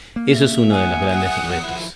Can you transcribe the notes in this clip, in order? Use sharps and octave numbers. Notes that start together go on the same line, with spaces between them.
A#3
E5
F#5 G#5 D#6 F#6
E2
F3 E4